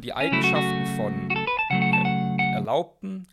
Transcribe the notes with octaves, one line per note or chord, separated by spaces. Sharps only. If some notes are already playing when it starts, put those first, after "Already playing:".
C#4
C#3 F#3 A3 E4
F#4
F#4
F#4
A4
B4
A5
C#3 F#3 A3 F#5
F#5
A5
F#5
F#5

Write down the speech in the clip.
die Eigenschaften von äh, erlaubten,